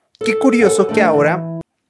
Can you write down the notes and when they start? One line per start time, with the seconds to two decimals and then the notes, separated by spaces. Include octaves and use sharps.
0.21 A4
0.60 A4 B4 C5 F#5 G#5
0.89 D#3 A3 D4
1.13 E3